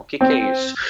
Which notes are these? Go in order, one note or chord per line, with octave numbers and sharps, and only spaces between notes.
C4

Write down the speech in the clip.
O que, que é isso?